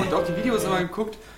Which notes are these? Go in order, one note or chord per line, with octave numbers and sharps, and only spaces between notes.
C#5
E2 C5
D#3